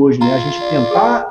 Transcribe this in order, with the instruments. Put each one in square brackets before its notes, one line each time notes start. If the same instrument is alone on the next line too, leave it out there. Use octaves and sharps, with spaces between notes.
[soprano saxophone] F4 [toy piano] A#5
[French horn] D5
[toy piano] G#4 A4 G5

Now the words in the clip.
hoje, né? A gente tentar